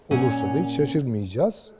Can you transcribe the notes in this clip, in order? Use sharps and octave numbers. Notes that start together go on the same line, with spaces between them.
A#2 C#4 C#5 F#5 G#5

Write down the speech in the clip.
Olursa da hiç şaşırmayacağız.